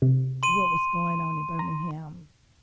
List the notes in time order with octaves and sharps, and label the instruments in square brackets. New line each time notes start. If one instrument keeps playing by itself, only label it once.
[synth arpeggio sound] C3
[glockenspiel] C6 D#7
[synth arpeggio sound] A#5